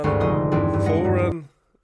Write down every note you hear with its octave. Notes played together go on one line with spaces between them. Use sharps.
G#1 D2 G2 C#4 C5
F1 D#5 C6
E2 G2 E3 C4 D4
G2
G#3 F#5 A#6
G2